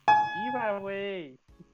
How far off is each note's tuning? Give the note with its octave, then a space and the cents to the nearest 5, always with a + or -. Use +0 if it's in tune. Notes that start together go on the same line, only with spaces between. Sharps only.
G#5 +30